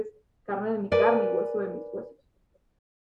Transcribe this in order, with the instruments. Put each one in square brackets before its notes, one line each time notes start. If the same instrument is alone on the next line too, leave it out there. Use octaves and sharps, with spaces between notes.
[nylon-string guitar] A#4 B4 D5 G#5